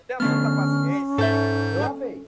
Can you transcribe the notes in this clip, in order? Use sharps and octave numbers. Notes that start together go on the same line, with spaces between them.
D3 A3 B3 C#4 F6
G#2 A4 E5 G6